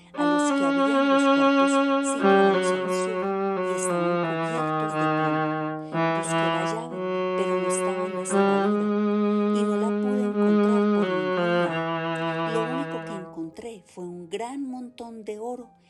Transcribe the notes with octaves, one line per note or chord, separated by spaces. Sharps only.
D4
C#4
G3
F#3
F#3
G3
F#3
F3
E3
D#3
D#3
E3
E3
F#3
G3
G#3
G#3
F#3
F3
E3